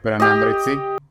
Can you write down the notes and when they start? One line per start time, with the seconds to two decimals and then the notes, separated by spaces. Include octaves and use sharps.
0.20 G4 D#5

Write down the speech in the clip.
pero en Android sí.